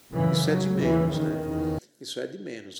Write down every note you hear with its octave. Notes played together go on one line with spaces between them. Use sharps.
F#2 C#3 E3
F#3
D#2 C#3 E3
D#3
E2 C#3